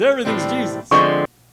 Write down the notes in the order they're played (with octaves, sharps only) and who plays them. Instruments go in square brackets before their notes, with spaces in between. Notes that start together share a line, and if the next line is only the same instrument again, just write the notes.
[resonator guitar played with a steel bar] A2 E3 G3 C4
[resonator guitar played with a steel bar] D3 F3 G#3 C4 [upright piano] C#6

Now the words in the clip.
Everything's Jesus.